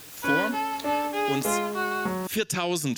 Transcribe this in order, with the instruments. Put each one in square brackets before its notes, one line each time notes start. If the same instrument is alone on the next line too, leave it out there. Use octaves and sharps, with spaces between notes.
[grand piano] C#4 [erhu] B4
[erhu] A4
[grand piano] D4 [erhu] A4
[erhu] G#4
[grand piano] G#3 [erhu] F4
[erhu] F#4
[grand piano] F#3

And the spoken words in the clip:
vor und 4000,